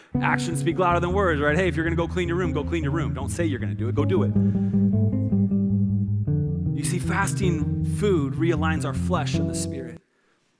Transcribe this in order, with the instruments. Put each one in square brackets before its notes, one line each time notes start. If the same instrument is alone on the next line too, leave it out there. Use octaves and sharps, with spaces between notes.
[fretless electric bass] C#3 B3
C#3
C#3
C#3
E2
E2
C#3
E2
C#3
E2
E2
C#3
E2 C4
E2
C#3 C#4
E2
G#2
G#2
G#2
G#2
G#2 C#4
G#2 G#3
G#2 G3
G#2 G3
G#2 G3
G#2 A3
G#2 C4
G#2 G3
G#2 G3
G#2
G#2
G#2
F2 D3
F2
C3 D#3
C3
F2 E3
C3 D#3
F2 D3
F2 D#3
F2
F2
C3
C3
F2
C3
F2
C3
F#2 E3
F#2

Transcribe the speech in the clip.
actions speak louder than words, right? Hey, if you're gonna go clean your room, go clean your room. Don't say you're gonna do it, go do it. You see, fasting food realigns our flesh and the spirit,